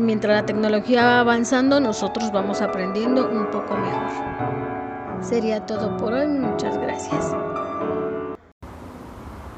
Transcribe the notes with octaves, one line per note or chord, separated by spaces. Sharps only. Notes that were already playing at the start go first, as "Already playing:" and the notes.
Already playing: C#2 B2 A3
C#2 B2 A3
E2 B2 A3 E5
E2 B2 A3 F#5
A5
G#5
F#5
D2 D3 G#3 B3 D5
E5
D6
D2 D3 G#3 B3
D6
C#6
C#6
C#2 B2 A3 B5
G#5
A5
G#5
C#2 B2 A3 F#5
E2 B2 F#3 F#5
F#5
E2 B2 F#3 D5
E5
F#2 E3 G#3 F#5
A5
A5
F#2 E3 G#3 C#6
D6
D6
F#2 D3 A3